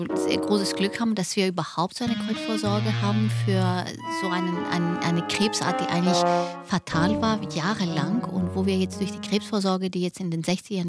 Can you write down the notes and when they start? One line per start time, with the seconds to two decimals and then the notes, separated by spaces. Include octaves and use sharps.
0.09 F#2 D#4 F#4 A#4
2.07 G#3
2.34 D#4 D#5
2.66 A#2
4.01 E4 B5
4.55 G#2 D4 G#4
5.35 A5
5.65 C4 D4
6.06 F3 C#4
6.89 F#1 D4
7.22 D3 D#3
7.83 E3 F#3
8.32 F#2
8.92 G#3